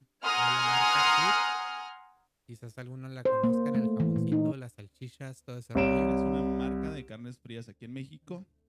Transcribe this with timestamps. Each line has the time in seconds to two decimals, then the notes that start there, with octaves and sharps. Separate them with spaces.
0.24 F#5 G#5 A#5 C6 D#6 F6
3.25 C5
3.44 A#3
3.75 A3
4.00 E3
4.16 A#2
4.32 D#4
5.75 C2 C#5 D7 E7